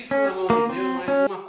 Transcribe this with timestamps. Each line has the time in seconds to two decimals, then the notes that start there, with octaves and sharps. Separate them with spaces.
0.11 C#4
0.50 A#3
0.69 C4
1.08 C#4